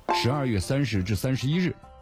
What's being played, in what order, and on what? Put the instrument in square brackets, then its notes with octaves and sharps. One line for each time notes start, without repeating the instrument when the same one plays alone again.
[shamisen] F4 A5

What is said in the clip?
十二月三十至三十一日，